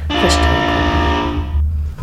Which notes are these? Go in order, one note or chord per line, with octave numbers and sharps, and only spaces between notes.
D4 F4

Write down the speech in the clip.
feststellen konnten.